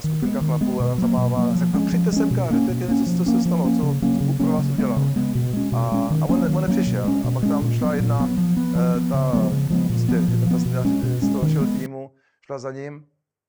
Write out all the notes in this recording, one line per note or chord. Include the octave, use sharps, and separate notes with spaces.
D#3
G#3 B3
D#3
G#3 B3
B2
F#3 A#3
B2
F#3 A#3
F3
G#3 C#4
F3
G#3 C#4
B2
A#3 C#4
B2
A#3 C#4
F3
A#3 C#4
F3
A#3 C#4
C#3
F#3 A#3 C#4
C#3
F#3 A#3 C#4
C#3
G#3 B3
C#3
G#3 B3
B2
G#3 C#4
B2
G#3 C#4
D#3
F#3 A#3 C#4
D#3
F#3 A#3 C#4
B2
G#3 C#4
B2
G#3 C#4
A#2
F#3 B3
A#2
F#3 B3
F3
B3
F3
B3
C#3
F3 G#3 B3
C#3
F3 G#3 B3
A#2
F3 B3
A#2
F3 B3
B2
G#3 C#4
B2
G#3 C#4
D#3
G#3 B3